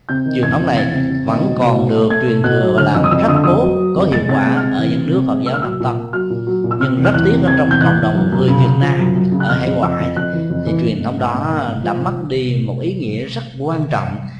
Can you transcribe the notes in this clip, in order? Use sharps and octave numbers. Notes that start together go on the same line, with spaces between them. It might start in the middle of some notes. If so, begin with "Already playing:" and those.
C3 G6
D#3
E2 G#6
C3
E2 A6
C3
C3
D#3
B2
B2
B2
A3
A3 G#6
A3
B2 F#6
F#3
D3 F6
F2 E6
D#6
F2 E6
D3 D#6
E6
F2 D#6
F#3
F#3
F2
G#3 A6
C3 A6
G#6
G#3
F6
C3
E3
C3
C3
G#3
A#3 E6
F6
F#3 E6
A#2
A#3
F#3 F6
A#2
F#3
A#2
E6
C3 F6
E2
F6
E2 F#6
C3
C3 G#6
E2
G6
E2 F#6
E2
F#2
F#2
C#3
C#3
F3
F#2
F#2
C#3
F#6
F2 F6
F2
F2 E6
F2
F2 F#6
E3
F2
E3
G#2
G#2
G#2
G#2
A#3
G#2
F3